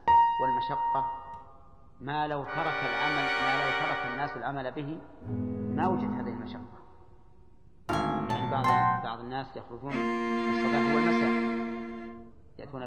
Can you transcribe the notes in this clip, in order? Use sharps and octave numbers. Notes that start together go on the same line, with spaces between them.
A#5
C#4 G4 A#4 D5 F#5
G#1 F#2 A2 G#3 B3
G#1 D2 G#2 F5 G#5
A1 B2 F#3 A5
F#4 G5 A5 C6
A#3 F4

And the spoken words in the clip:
والمشقة ما لو ترك العمل ما لو ترك الناس العمل به ما وجد هذه المشقة. يعني بعض بعض الناس يخرجون في الصباح والمساء يأتون